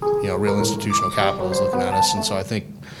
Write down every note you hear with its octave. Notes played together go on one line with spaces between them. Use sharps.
G#4
A#4
A2
D6
G3
F#3
C5
B3
A5
A3